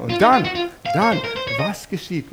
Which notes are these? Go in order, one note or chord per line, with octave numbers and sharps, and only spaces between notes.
F4
D#4
F4
F#4
F4
F5
C#5
C5
A#4
C5
C#5
D#5